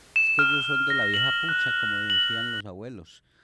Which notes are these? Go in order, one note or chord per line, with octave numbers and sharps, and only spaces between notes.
E7
F6
A#6
F#7
F#6
F#7